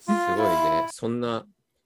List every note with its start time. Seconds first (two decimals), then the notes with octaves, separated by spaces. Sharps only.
0.08 F4
0.38 E4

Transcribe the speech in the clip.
すごいね。そんな、